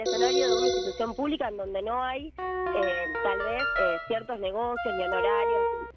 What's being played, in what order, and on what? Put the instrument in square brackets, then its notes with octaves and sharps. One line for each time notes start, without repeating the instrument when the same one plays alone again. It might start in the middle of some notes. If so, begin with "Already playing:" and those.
[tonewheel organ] F#4 B4 F5
[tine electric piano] F#4
F4
A#6
A#4
D5
F6
E5
[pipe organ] F5
A#4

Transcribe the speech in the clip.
escenario de una institución pública en donde no hay eh, tal vez eh, ciertos negocios ni honorarios